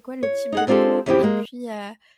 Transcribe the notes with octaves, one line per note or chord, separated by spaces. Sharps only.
C#5
D#4 G#4 F#5
G#3 C4 D4 F4 G4 A4
E2 C#3 F3 C4 E4 G4
G#3 A#3